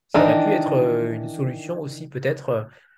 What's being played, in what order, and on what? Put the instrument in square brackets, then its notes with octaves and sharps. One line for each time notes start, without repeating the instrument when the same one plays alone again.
[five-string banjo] D#3 E3 D4 D#4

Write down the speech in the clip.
Ça aurait pu être euh, une solution aussi peut-être